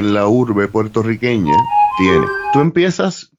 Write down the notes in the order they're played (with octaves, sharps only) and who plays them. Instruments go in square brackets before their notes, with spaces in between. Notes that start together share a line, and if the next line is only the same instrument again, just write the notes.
[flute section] A#5
G#5
C6
G4
G6
G#5